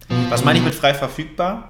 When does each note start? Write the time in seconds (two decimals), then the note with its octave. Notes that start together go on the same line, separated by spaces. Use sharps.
0.10 B2 F3
0.34 B2
0.51 D#3